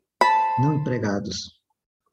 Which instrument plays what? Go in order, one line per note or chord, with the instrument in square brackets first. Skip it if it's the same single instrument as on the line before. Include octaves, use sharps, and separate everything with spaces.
[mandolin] C5 A5 [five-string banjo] B5